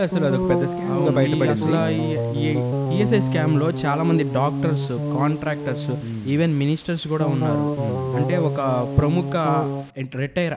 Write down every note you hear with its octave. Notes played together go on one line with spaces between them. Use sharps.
F#3
F#3
F3
D#3
A2
A#2
A#2
A#2
B2
C#3
C3
B2
C3
C3
C#3
D3
D#3
D#3
D3
C#3
B2
C3
B2
C3
C#3
D#3
C#3